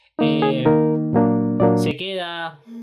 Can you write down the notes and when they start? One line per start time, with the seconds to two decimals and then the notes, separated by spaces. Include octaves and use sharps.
0.19 D#3 A#3 D#4
0.42 G#4
0.65 D#3 A#3 D#4 A#4
1.13 A#2 F#3 A#3 D4
1.60 A#2 F#3 A#3 D4 D5